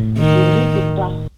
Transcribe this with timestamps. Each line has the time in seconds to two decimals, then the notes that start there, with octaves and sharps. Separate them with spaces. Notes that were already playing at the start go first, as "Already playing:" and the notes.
Already playing: A2
0.18 D#3